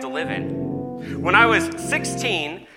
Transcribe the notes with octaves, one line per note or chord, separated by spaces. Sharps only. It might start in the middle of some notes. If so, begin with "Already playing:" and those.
Already playing: C4
G1 F#2 C#3 E3 A3
B3
F2 C#3 E3 A3
E4
C2 C3 F3 A#3 F4